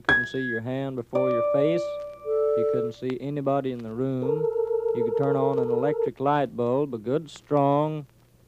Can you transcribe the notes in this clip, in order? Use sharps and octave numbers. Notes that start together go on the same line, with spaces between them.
G#6
D5
A4
A4 A#4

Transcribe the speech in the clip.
couldn't see your hand before your face. You couldn't see anybody in the room. You could turn on an electric light bulb, a good, strong